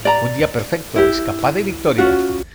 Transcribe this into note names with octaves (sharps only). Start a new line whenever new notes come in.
D5 A#5
E4 G4
C#4 F4 F#4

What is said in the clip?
un día perfecto, escapada de victoria.